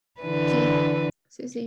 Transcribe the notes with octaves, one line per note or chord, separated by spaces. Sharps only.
D3 E3 B4